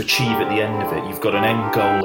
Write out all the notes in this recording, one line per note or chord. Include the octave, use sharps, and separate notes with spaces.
E2 D3 E4 G4
G4 A#4
C4
D4
C4 E4
D4 F4
G2 E3 E4 G4
F4 A4
G4 A#4
E5 G5